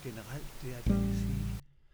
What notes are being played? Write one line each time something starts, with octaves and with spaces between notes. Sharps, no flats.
A1 G3